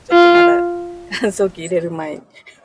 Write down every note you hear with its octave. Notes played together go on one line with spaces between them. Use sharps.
F4